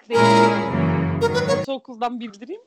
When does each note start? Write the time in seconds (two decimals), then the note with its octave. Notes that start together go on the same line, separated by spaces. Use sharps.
0.13 A#2 G#3 C#4 E4 G#4 A#4
0.67 F#2 C#3 E3 A#3
1.21 G#2 D#3 F#3 A#4
1.34 B4
1.48 C#5